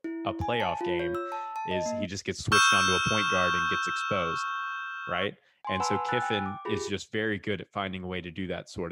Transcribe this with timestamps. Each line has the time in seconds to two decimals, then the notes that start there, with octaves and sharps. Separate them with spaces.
0.04 E4
0.41 G#5
0.60 A5
0.81 F4
0.99 C#5
1.15 E6
1.32 A5
1.56 A5
1.71 D#5
1.86 A#3
2.52 C#6 E6 F6 G6 E7
5.65 G#5 C6
5.80 B4 F#5 G#5 A5 B5 E6
6.08 G#5 B5 E6 F#6 A6
6.22 G5
6.46 D6
6.65 F4 G4 G#4 B5